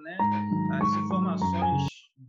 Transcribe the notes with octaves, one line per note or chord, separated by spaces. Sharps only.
G#2 A#5
D#3 F#3
G#2 C#6
F#3 C#6
F#2 A#5
G#5
C#3